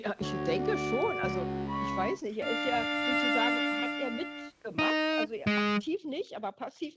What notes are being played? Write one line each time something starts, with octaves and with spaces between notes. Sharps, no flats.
D2 F#4 C#5
D5
C#2
B5 C#6
D4 F5
D#4
G#3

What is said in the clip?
ich denke schon. Also ich weiß nicht, er ist ja sozusagen, hat er mitgemacht, also aktiv nicht, aber passiv